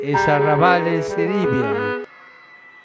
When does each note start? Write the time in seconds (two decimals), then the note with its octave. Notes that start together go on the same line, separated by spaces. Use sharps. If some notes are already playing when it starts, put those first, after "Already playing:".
Already playing: G#4
0.14 G3 A#5
0.39 G3 G#4
0.57 C#3
0.65 B4
0.74 D#3
0.92 E3 G#4
1.09 G3
1.18 G#4
1.27 G#3
1.44 B3 G#4
1.62 C#4
1.70 A#3 G#4
1.79 B3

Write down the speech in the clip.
e Sarravale Seribia,